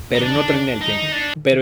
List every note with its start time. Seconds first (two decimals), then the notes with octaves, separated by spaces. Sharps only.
0.14 D#4
0.21 D4
0.81 D#4
1.12 D4